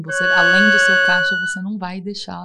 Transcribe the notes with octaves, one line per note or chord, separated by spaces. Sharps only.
C#5 F#6